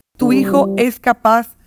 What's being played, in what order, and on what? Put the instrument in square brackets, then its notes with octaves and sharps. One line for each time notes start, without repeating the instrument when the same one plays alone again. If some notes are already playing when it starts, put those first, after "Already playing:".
[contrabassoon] D3
[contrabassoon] C3 [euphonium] G3
[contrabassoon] F3